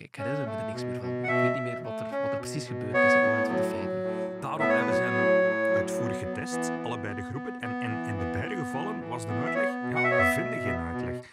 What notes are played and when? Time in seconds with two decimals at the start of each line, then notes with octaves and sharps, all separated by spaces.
0.18 C#4
0.46 A3
0.73 B2
1.01 B2
1.24 F#5
1.28 B2 E5
1.56 B2
1.83 A3
2.11 C#4
2.38 B2
2.67 B2
2.93 B3 C#5
3.21 A2
3.49 F#3
3.77 F#3
4.04 A2
4.32 A2
4.59 B3 E5
4.69 C#5
4.81 B4
4.87 F#3 C#5
5.14 A2
5.42 A2
5.69 F#3
5.97 B3
6.24 B3
6.52 E3
6.79 B3
7.07 B3
7.34 B3
7.62 B3
7.89 E3
8.17 B3
8.44 B3
8.72 E3
9.00 E3
9.28 B3
9.46 E5
9.55 B3 C#5
9.82 B2
9.96 F#5
10.04 E5
10.11 B3 C#5
10.19 E5
10.38 B2
10.65 B3
10.93 B2